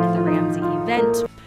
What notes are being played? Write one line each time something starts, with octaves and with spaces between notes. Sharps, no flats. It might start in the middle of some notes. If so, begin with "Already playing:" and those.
Already playing: A2 F3 F4
F4
D#4
F4
A#3 A#4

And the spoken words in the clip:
at the Ramsey event